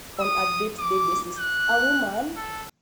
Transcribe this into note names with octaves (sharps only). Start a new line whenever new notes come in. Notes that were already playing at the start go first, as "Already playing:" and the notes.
D#6
D6
F#6
A4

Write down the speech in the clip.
on a day to day basis. A woman